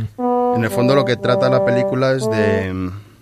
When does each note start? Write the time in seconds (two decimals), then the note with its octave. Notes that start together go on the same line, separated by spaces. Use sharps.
0.19 B3
0.70 G3
1.21 G3
2.22 A3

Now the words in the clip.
En el fondo lo que trata la película es de,